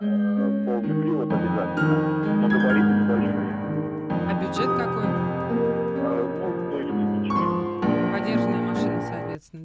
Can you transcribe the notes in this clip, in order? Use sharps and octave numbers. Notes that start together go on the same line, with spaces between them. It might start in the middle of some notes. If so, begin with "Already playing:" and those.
Already playing: G#3 G6
C#4
D#3
F2
D#3 F6
G#3
G#6
G6
G#2 F6
A#1
D#3
F2
C3 D#6
F2
A#3
C#4
F3
G#2
C#6
F3 C6
A#1
A#2
A#1